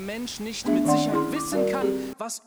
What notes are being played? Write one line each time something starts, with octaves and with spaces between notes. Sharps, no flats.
A3 B3 D4 G#4 E5
D#3 C4 D4 D5 F#5 C6
C#4 E4 G#4 C6
D6
G3 F#4 A#4 D5
C4 G4 G#4